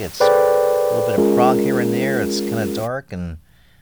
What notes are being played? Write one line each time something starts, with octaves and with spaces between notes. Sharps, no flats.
G#4 A4 B4 C5 D5 G5
G#3 C#4 F4 G#4 A#4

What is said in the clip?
It's a little bit of prog here and there. It's kind of dark and